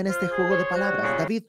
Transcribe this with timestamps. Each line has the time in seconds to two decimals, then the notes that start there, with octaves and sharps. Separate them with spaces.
0.09 F4 C5
0.31 G#4
0.51 C5 C#5
0.75 G3 F#4
1.02 F2 G#2 C#3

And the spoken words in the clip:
en este juego de palabras. David,